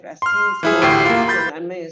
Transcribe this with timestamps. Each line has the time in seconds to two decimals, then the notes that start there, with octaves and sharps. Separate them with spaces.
0.22 C6 F6
0.63 E3 E4 G#4
0.82 D2 A2 G4 C7
1.06 A#3 F4
1.28 B5 G6 A6